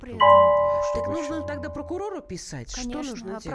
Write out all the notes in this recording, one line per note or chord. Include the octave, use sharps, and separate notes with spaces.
D5 G#5 B5 C6 B6 F#7